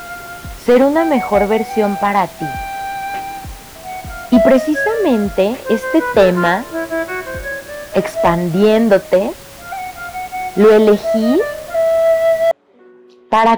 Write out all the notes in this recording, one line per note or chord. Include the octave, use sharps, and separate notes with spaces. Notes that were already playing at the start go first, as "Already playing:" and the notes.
Already playing: F5
G5
F#5
F#5
F#5
G5
G5
F#5
F5
E5
D#5
C#5
D5
F5
F5
C5
C5
B4
A4
F4
E4
E4
F#4
C5
C#5
D5
D#5
E5
F5
D#5
F5
G5
F#5
F5
F#5
F#5
F5
D#5
E5
D#5
D5
F5
E5